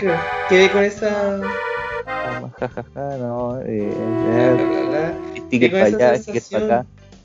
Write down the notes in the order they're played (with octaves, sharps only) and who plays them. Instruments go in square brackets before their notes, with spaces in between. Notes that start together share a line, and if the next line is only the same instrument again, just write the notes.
[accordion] G#4 B4 D5 F#5 G5
G3 A3
A#4 B4 D5
D#3 C4 C5 D#5 F5
[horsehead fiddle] E4 F#4